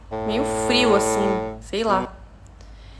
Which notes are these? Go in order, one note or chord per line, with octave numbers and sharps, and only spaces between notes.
A2
B2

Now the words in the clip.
meio frio, assim, sei lá.